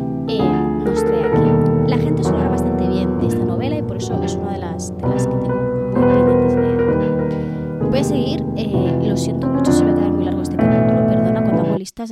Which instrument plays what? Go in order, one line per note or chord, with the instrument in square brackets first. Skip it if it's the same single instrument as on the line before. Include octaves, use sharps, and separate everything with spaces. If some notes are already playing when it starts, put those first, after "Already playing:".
Already playing: [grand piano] D2 C3 E3 G4
A4
D2 D3 F3 G#4
A#4
A4
A#4
A#4
E1 D#2 D#3 G3 A4
E2 B2 F#3 A#3
A#1 G#2 F3 A#3
F#4
F2 D3 F#3 G4
C2 B2 G3 B4
B4
E2 B2 G3 C5
B4
C5
A#4
A#4
A#4
D#2 D#3 G3 B4
A#4
F1 D#2 D#3 G#3 G#4
G4
G#4
F1 F2 C3 E3 F#4
C4
C#4
F2 D3 F3 D4
B1 A2 E3 A3
C#3 E3 G3